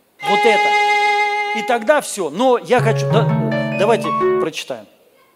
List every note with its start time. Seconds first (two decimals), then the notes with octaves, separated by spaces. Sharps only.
0.24 G#4 C7
2.78 C#3
3.10 D#3
3.29 A3
3.51 D5
3.72 D#7
3.89 E7
4.04 C#6
4.20 F#4